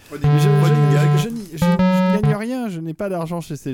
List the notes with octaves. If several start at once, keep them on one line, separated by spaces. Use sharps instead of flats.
D3
F3
F#3
D3